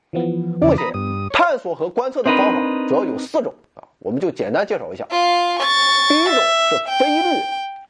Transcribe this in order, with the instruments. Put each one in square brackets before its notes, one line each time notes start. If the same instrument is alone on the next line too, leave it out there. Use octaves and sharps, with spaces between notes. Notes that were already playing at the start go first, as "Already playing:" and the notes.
[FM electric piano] E3 F3 B3
[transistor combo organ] E2 C#3 D5
A#5 B5 D#6
G2 D#6
C#5
[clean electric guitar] C4 D4 D#4 A#4 B4
[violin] F4 F5
C#6 A6
E5
G5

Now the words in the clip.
目前，探索和观测的方法主要有四种啊，我们就简单介绍一下。第一种是飞掠，